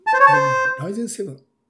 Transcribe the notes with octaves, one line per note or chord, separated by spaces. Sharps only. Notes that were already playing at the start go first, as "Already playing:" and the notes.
A5
C5
C#5
A5
C5